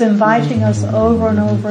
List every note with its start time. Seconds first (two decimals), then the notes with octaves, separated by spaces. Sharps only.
0.24 D#3
0.38 D3
0.56 G#2
0.63 A2
0.76 G#2
0.89 A2
1.02 E2
1.15 F2
1.28 G2
1.45 A2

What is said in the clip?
inviting us over and over